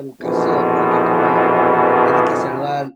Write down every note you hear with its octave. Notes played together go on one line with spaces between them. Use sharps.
A#1 F2 B2 E3